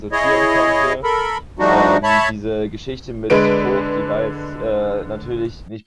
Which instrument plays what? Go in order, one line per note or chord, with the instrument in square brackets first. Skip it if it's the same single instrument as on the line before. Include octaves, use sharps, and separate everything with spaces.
[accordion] E4 G#4 C#5 D#5
A4 A#4 B5
F3 G3 A3 D4 D#4 F#4
C#5 E5 A5 B5
[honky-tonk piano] D3 G#3 B4 D7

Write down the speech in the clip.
sortieren konnte. Ähm, diese Geschichte mit Vogt, die war jetzt äh, natürlich nicht